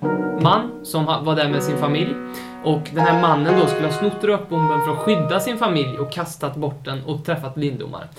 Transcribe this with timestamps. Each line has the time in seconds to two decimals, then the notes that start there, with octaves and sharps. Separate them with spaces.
0.02 D3 F#3 B3 D#4 A#4
1.50 F#3 B3
2.98 A#4 F5 G#5 A#5
3.48 F4 F#4 G#4 D#5 F#5
4.52 A#4
4.98 D#5
5.61 D#5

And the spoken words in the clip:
man som var där med sin familj. Och den här mannen då skulle ha snott rökbomben för att skydda sin familj och kastat bort den och träffat lindomar.